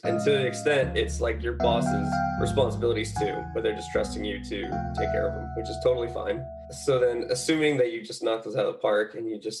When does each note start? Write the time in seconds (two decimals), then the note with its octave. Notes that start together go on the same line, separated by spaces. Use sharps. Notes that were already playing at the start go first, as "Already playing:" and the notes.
0.04 A2 F3 G#3 C#4 D#5 F5
0.82 D2 C#3 F3
1.60 D#2 D3 F#3 B3 E5 F#5
1.86 F5 G5
2.12 F5 G5
2.38 A1 G#2 F3
3.16 D#2 C#3 E3 F#5 G#5
3.94 B1 B2 G3 B3
4.63 F#5
4.72 D2 C3 F3 A3 F5 G5
4.97 E5 F#5